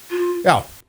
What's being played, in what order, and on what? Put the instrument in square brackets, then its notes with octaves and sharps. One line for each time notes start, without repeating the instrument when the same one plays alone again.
[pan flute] F4